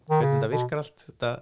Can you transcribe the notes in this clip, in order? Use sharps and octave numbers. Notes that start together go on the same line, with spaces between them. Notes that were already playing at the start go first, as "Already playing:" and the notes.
D#3
C#3
B2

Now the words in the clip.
hvernig þetta virkar allt þetta